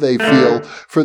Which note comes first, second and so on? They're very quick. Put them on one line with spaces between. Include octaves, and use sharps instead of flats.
A3 A#3 D3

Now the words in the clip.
they feel for